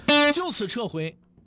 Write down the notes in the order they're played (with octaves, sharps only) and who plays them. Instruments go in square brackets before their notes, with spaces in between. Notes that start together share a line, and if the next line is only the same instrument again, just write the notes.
[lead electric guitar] D4